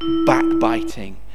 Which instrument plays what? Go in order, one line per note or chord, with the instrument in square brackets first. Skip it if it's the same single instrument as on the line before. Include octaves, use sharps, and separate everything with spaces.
[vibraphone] E4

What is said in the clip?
backbiting